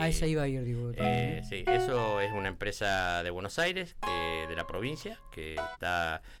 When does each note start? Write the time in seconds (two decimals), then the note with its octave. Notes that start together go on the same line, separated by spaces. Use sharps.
1.00 G#3 F#5
1.67 F#4 F5 F#5
1.97 A5
4.03 C#5 G#5 C6
5.57 B4 E5 F#5 B5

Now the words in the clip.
A esa iba a ir, digo. Eh, sí, eso es una empresa de Buenos Aires, que de la provincia, que está